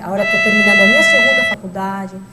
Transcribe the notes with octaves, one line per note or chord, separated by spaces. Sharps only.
E5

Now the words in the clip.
agora estou terminando a minha segunda faculdade,